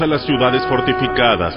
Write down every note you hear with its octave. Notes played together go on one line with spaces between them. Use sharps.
F#4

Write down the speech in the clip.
a las ciudades fortificadas